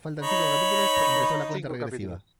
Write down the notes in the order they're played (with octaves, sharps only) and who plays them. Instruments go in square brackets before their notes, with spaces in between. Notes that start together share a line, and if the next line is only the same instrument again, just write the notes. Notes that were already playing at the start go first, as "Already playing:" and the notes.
[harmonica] D#4 C#5 B5